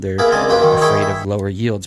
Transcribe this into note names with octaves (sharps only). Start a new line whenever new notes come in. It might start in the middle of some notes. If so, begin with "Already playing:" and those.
A#3 B3 E4 G#4 A#4
C#2 C4 D4 D#5 G#5
F#2 A#3 G4 B4 C6
D#3 F#3 C#4
D#4 E4 G#4 C#5 G5
E5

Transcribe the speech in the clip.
They're afraid of lower yields.